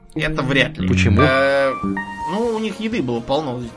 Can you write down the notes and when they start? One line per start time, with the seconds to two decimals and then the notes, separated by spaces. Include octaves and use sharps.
0.16 D#3
0.80 F#2
1.19 D6
1.84 G2
1.97 A#5